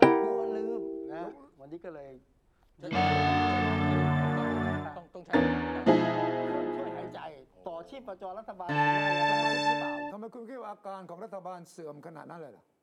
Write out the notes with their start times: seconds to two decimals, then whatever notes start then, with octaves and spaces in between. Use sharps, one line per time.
0.02 E4 G4 A#4 F#5 G5
2.93 F#2 D3 A#3 F#5 A6
5.33 E2 B3 C#4 D4 A#4 A6
5.86 B2 F3 G#3 D#4 E4 G#4
8.69 D3 A5